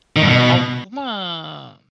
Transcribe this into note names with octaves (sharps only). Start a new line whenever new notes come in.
D#3
G2
B2